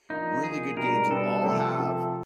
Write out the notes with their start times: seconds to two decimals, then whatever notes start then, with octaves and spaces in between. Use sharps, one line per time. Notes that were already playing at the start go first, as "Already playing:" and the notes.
0.10 F3 A#3 D4 D#4
0.43 F3 A#3 D4 G#4
0.76 B2 G3 B3 D4 A#4
1.10 B2 G3 B3 D4 A4
1.44 C3 F3 A3
1.77 C3 F3 A3